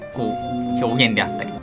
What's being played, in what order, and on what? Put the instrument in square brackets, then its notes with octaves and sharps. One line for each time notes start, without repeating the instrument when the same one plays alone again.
[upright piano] B2 [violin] F5
[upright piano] B3
B2
[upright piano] B3 [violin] F5
[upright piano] D4
D4
[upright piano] G#3 [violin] F5
[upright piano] G#3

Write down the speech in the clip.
こう、表現であった